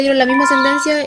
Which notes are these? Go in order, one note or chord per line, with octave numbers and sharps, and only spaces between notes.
B5 C6 F6 A6 D7